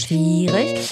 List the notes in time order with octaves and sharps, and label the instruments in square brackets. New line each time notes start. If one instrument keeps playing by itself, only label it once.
[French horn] D#4
[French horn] A#2 [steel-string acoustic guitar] C#5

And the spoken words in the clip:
schwierig.